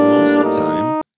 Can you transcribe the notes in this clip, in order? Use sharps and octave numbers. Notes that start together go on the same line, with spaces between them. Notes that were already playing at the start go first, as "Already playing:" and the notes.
Already playing: A2 G3 A#3 D4
D#4